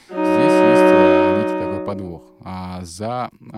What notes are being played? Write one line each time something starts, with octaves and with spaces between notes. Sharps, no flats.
F#3 D#4